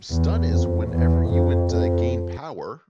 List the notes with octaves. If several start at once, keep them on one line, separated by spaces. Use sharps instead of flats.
E2
F2
E2
F2
F2